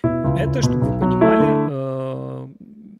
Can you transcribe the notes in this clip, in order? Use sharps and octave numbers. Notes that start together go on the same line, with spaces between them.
B2 E4
C#2
C#2
B2
B1
F#3
A3 E4
D3